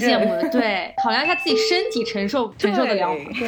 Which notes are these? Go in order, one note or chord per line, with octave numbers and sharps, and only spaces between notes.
E5
G5
E7
A4
A#4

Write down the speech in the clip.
羡慕的。对， 考量一下自己身体承受承受得了吗。